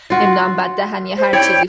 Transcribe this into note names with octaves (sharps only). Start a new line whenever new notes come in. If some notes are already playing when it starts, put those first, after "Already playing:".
F4 F#4
C5
E4 C#5 D5 G5